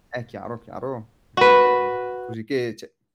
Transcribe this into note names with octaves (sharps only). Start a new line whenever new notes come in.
F#4 B4